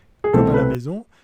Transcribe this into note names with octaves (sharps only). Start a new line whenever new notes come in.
G#4
C2 B2 A3 C4 A4
B4